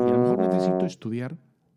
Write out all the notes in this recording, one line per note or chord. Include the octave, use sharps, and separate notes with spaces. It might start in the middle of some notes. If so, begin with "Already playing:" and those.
Already playing: B2
F#2